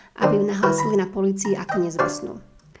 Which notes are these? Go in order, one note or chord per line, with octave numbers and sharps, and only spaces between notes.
A#3 C4 D4 D#4
E4 F#4 G4 A#4 B4 C#5
A#5 B5
A#5
D#5 G5
C3 D4 F#4 C#5 D5 F5